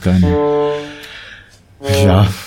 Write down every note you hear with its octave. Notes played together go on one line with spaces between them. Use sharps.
D3
C#3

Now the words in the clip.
keinen, ja,